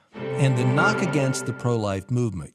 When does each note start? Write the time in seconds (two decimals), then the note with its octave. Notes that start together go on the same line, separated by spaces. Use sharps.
0.12 C3 G3 A4
0.78 F6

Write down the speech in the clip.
and the knock against the pro life movement.